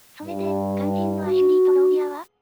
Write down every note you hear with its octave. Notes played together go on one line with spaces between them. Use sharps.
G2
F#4